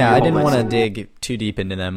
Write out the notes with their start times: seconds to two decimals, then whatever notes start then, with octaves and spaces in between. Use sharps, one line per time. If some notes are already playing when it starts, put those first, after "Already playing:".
Already playing: B2 F#3
0.11 B2 F#4
0.32 F#3
0.55 A2